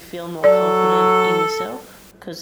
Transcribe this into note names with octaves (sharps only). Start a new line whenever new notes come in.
F#3 A4 D5